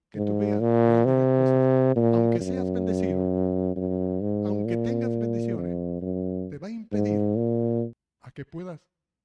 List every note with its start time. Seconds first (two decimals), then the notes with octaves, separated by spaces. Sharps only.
0.15 G#2
0.60 A#2
1.05 C3
1.96 A#2
2.40 F#2
3.76 F#2
4.21 G#2
4.65 A#2
5.57 F2
6.01 F#2
6.92 G#2
7.37 A#2